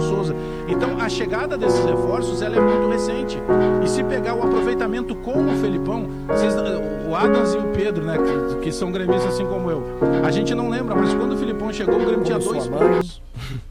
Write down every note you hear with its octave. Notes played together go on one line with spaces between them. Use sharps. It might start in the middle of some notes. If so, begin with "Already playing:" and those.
Already playing: D#3 F#3 A#3
B2 F#3 C#4 F4
A#2 F#3 B3
G#3 B3 F4 G#4 B4
B2 G#3 D#4 F#4
F#3 C#4 F#4
C#3 F#3 C#4
G#3 D#4 A#4 C#5
G#3 C#4 G#4 C#5
A#3 C#4 F#4 A#4
B2 F#3 B3 F#4
C#3 F3 A#3 D#4
G#3 C#4 F#4
F#3 A#3 F4 B4
F#3 B3 F4 G#4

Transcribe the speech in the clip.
Souza. Então a chegada desses reforços ela é muito recente. E se pegar o aproveitamento com o Felipão, o Adams e o Pedro, né, que, que são gremistas assim como eu. A gente não lembra, mas quando o Filipão chegou, o Grêmio Como tinha dois sua mãe. pontos.